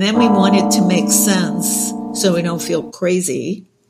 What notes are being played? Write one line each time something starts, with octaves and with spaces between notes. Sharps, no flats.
G#2 D3 A#3 B5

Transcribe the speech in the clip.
then we want it to make sense so we don't feel crazy.